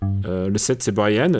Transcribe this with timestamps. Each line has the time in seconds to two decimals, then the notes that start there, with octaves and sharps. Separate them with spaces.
0.02 G2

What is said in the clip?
Euh, le 7, c'est Brian.